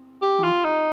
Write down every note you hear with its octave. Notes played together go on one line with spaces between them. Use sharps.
G4
F4
D#4